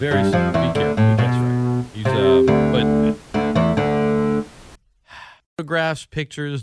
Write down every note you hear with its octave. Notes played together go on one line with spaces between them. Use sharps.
G2 G3
F2 F3
E2 E3
D2 D3
A2
B2
C3
D2 D3
D2 D3
E2 E3
D2 D3